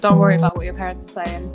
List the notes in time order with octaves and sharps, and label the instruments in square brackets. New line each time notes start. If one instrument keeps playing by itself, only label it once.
[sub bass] E3